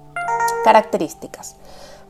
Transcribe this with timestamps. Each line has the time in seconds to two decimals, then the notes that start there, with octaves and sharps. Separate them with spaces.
0.16 F5
0.28 A#4
0.40 A#4